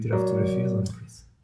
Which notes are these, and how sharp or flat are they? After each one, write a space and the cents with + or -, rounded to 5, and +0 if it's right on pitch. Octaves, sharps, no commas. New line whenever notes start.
F#3 +15 A#4 +0 D5 +0